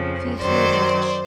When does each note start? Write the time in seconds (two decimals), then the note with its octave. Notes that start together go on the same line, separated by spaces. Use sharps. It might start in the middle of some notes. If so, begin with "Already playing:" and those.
Already playing: F2 C#3 F3
0.41 F#2 D#3 F#3 C5 D5